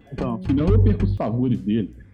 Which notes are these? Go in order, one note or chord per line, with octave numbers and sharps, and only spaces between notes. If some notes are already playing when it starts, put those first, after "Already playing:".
F3 F#3
D1 D3
F#1 B3
G1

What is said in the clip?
Então, Senão eu perco os favores dele.